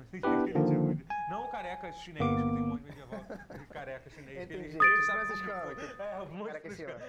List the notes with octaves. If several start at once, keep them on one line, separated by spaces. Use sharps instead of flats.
B3 D4 E4 G4 B4
D3 D#3 F3 A#3
G#5
G1 A#3 B3 D6
D#6 A6 D7